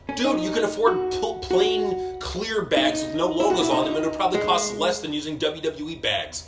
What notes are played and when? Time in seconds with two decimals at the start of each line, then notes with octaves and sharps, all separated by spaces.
0.09 C#4
0.25 D#4
0.87 F#4
1.51 F#4
2.77 D#4
3.40 E4
3.50 F#4
3.61 E4
3.71 D#4
4.34 G#3